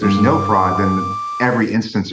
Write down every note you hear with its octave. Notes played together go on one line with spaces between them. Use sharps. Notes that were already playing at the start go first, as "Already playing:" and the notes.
G2 A#3 D6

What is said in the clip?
there's no fraud, then every instance